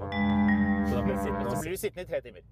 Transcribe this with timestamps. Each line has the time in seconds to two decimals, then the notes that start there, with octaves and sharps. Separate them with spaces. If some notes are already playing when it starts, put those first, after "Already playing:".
Already playing: G2
0.12 G#3
0.30 G#3
0.48 G3